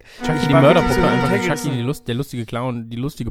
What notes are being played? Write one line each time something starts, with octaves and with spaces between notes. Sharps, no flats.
B3 A#4